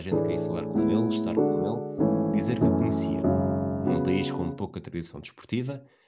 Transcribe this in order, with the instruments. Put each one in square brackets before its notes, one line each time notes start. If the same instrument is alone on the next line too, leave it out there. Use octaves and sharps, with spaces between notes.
[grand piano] A2 E3 A3 D4 G#4
A2 G#3 B3 E4
D3 G#3 D4 F#4 A4
G#1 G#2 E3 A3 C#4
F#2 E3 A3 C#4
G#1 F#2 C#3 F#3
C#3 F#3 B3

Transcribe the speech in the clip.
gente queria falar com ele, estar com ele, dizer que o conhecia. Num país com pouca tradição desportiva,